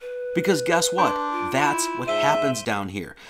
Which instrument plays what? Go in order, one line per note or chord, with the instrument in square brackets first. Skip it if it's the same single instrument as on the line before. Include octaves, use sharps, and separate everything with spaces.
[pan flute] B4
[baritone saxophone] D4 [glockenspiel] C6 G6 D7
[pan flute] F4
[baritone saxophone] E4 [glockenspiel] E7
[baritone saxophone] G#2 [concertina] E5 [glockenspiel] D#7 G7